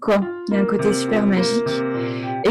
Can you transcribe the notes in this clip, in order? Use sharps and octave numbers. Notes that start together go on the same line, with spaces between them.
F4
A#3
C3
F4
A#3
C3
A#2
G4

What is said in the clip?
quoi. Il y a un côté super magique. Et